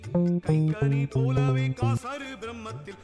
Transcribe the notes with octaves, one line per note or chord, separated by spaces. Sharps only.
F3
D#3
C#3
C3
C#3
C3
A#2